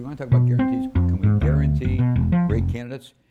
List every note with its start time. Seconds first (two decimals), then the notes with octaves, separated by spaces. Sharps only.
0.32 B2
0.59 C4
0.95 F2
1.23 G#2
1.41 D2
1.85 F#1
1.99 B2
2.16 E1
2.32 F3
2.49 F1